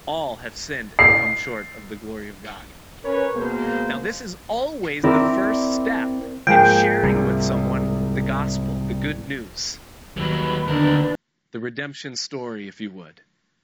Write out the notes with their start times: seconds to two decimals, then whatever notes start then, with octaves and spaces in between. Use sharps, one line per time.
0.99 C7
3.04 C#4 A#4 B4 C#5
3.35 B2 G#3 A#3 C5
5.03 C4 E4 A#4 D5
6.47 G#2 F3 G#3 A#3 G#4 G5
7.03 C2
10.17 D#2 F#3 G3 B4
10.68 D2 D4 A#4